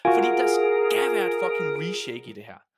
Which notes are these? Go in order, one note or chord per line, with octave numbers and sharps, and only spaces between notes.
F4 F#4 G#4 A#4 G#5